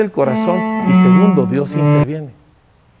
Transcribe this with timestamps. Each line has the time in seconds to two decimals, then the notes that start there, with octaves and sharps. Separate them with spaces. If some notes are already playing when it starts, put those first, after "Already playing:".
0.24 A3
0.83 F#3
1.72 D3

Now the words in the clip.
el corazón y segundo, Dios interviene.